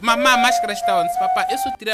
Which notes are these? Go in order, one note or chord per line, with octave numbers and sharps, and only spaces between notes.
D#5
D5
F#5
F5
F5
F#5
G5